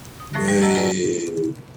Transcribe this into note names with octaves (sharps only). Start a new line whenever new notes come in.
D#6
A2 F3 A3 E5 F#6 A#6
G3
D#5 F#5 A5 A#5 E6
F4 G#4 B4 D5 G#5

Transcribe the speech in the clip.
né? E